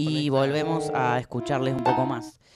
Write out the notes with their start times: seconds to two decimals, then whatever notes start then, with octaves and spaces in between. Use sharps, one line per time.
0.50 D3 D#3
1.37 E4 F4
1.86 D#4 F#5 A5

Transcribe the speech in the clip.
Y volvemos a escucharles un poco más.